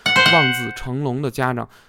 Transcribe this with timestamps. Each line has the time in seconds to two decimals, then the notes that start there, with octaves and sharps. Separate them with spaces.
0.06 F#5
0.16 C5
0.26 F#5